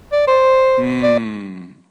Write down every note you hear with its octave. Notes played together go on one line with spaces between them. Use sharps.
D5
C5
D5